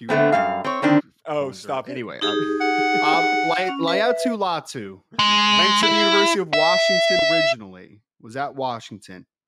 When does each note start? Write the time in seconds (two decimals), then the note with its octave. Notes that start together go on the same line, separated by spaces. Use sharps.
0.09 D3 A3 B3 C4
0.32 F#2 G3 F5
0.64 C4 C#5
0.82 D3 D#3 C4 D4
2.21 D#4 G4 G#4
2.61 F#5
3.69 C#4
3.88 B4 E5
5.19 G#3
5.83 E4
6.53 E5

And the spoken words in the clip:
You you. Oh, stop! Anyway, I, um, Laiatu Latu went to the University of Washington originally, was at Washington,